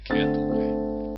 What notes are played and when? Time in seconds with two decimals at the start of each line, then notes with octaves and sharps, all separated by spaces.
0.10 D3 A3 C4 A6
0.49 A3 C4